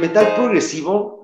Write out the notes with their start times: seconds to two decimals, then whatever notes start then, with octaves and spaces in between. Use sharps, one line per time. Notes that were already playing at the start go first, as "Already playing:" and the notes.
Already playing: F3
0.20 D#4 G#4 C5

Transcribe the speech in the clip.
metal progresivo